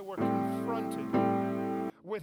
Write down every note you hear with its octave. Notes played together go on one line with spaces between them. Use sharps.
A2 G3 C4
A2 G3 C4